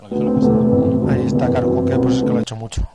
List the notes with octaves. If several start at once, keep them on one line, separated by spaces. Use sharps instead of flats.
D2 D3 B3
C4
E1 E2 C3 E3 A3
B3
A1 A2 E3 C4
E1 D2 D3
F#1 E2 C3 E3
B3
G1 F#2 E3 C4
B3
C2 B2 C4
B3
D3 A3